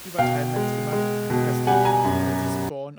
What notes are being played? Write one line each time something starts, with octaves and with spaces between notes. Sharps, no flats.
B2 F5 G5
G#3
G#3
B2
G3 F#5 G#5
G#5 A#5
F#2